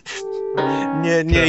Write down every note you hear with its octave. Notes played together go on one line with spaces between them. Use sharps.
G4 A4
D#3 C#4 A#4 B4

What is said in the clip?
nie, nie Tak.